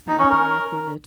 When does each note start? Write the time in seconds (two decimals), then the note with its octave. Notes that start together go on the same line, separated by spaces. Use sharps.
0.08 D#4
0.19 C#4
0.30 A#4